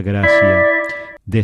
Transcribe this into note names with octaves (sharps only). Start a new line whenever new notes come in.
E4 D5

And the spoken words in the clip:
gracia de